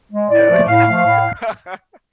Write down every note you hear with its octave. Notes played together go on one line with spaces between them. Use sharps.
G#3
A2 D5
F3 A3
A2 F5
F3 A3
A2